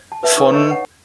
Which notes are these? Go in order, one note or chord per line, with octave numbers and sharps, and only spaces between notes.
A5
B4 E5 A5
D#4 C#6 D#6
C#5 D#5 F5 C#6
F#5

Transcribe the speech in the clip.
von